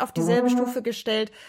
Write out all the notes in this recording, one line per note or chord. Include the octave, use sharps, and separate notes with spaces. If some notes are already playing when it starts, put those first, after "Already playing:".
E3
F3
B3